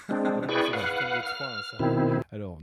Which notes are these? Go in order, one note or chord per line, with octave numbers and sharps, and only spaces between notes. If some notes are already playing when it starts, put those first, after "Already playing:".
G#3 C4 D4
E4 G#4 B4 D5 G5 C#6
B4 F5 F#5
F6
B2 D#3 C4 E4